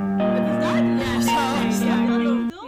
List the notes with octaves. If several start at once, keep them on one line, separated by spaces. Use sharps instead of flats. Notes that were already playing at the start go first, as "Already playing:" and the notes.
Already playing: G2
A#2 D#5
A#2
A#2
A#2
A#3 A#5
G2
A#3
A#3